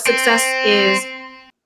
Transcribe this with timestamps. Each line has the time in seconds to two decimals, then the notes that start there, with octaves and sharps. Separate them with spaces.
0.07 C4